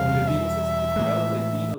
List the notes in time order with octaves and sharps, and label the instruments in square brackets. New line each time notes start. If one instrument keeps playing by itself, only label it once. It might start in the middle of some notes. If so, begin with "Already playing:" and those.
Already playing: [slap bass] E2 B2 G3 [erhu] F5
[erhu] E5
[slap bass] A2 E3 G#3